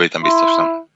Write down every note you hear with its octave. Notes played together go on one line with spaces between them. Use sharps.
E4 C6